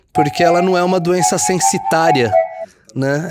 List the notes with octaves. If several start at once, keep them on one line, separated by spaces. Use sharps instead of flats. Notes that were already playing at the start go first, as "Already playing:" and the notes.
F#5 G#5
F5 G5
F#5 G#5
F#5 G#5
G5 A5
G5 A5
A5
F#5 G#5
E5 F#5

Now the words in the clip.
Porque ela não é uma doença censitária, né?